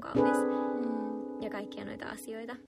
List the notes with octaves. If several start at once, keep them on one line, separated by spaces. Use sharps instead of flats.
C4 D4 G#4 A4 B4